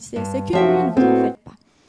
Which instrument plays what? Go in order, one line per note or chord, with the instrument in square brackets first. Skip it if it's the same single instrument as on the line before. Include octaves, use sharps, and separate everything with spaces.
[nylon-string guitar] G2
[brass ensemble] F#2 C3 F#4 [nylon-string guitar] F3 E5 G5
[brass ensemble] A2 F#4 [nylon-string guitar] B3 [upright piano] C4